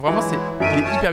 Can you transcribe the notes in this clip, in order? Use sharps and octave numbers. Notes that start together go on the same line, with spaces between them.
E3 F#3 G#3 E4
F#2 B2 A3 E5 D7 D#7
C#4 C#5 A5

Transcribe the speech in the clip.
vraiment, il est hyper